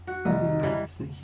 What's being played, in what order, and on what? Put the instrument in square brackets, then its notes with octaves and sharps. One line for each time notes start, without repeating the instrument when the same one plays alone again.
[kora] F#4
[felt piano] C2 [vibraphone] D#5 A#5
[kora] E3 [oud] G3